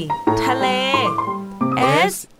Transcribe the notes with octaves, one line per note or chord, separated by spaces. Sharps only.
A#5
A2 A#5
G3
A2 C6
D6
C6
G3
C3 D6
D#6
D6